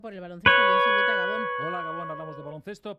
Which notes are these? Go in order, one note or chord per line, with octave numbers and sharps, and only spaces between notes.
B4 C#5